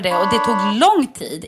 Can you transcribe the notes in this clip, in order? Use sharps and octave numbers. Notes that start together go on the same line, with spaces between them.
D4 C#5 B5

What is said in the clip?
det och det tog lång tid